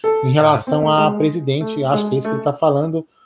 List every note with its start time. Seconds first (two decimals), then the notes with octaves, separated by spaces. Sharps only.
0.04 A4
0.67 C4
0.82 A3
0.98 G#3
1.61 A3
1.93 G#3
2.25 A3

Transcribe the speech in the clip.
Em relação a presidente, acho que é isso que ele está falando.